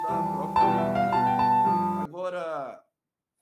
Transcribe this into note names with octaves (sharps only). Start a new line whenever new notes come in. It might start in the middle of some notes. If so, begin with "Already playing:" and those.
Already playing: A5
F2 E3 G3
A5
E2 B2 G3 G5
E5
F5
B2 G3 A5
G5
A5
G2 F3